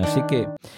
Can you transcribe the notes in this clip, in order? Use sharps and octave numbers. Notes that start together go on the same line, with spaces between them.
D#3 D4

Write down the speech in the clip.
Así que